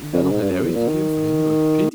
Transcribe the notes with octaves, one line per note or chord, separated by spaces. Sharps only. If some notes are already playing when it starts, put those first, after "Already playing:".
F2
F#2
G#2
G2
F#2
E2
A#2
D#3